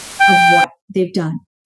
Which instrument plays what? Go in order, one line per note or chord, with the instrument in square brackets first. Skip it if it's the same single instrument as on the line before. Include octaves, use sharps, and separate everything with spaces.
[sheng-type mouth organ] G5